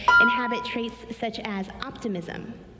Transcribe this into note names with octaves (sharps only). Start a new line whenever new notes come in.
B5 F6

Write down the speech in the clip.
inhabit traits such as optimism,